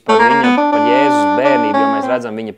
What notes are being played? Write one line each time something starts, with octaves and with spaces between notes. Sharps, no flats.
A3
A#3
A#3
B3
D4
D4
D4
C#4
C4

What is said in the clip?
par viņa, par Jēzus bērnību, jo mēs redzam viņa